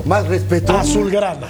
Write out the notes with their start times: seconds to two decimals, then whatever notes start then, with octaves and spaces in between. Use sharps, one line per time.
0.04 G2
0.64 F#1 D5
0.82 D4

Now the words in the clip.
Más respeto. Azulgrana.